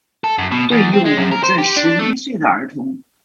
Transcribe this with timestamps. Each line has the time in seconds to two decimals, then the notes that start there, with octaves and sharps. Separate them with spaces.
0.24 A4
0.38 F#2
0.51 B2
0.71 E2
0.93 C4
1.05 G#3
1.17 F#2
1.31 A#4
1.43 C5
1.58 G4
1.77 D4
1.99 A3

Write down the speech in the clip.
对于五至十一岁的儿童，